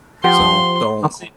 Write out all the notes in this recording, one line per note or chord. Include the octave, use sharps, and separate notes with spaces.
F3 F4 G4 F#5 C6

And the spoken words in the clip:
so don't I'll see.